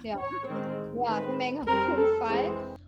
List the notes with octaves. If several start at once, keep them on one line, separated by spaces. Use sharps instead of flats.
C#5
D#3 G#3 C4
D#3 G#3 C4 B4
G3 C4 A#4
A4
E3 G#3 C4 G#4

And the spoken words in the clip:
Ja, ja, eine Menge auf jeden Fall.